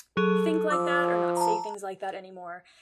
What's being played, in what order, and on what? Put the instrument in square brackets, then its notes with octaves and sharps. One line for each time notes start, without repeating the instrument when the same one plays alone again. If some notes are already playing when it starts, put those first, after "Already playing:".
[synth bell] F#3 G#4 [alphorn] A4
[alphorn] F3 [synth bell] D6 E6
[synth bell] A5 A#5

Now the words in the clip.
think like that or not say things like that anymore.